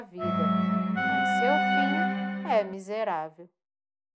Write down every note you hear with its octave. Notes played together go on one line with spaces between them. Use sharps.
G#2 F#3 E5
G3 C4 F#5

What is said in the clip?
vida, mas seu fim é miserável.